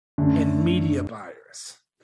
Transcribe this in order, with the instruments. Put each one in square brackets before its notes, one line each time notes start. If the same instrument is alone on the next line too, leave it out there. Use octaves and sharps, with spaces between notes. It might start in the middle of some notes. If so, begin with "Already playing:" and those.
[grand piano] F#2 D3 A3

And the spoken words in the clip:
and media buyers.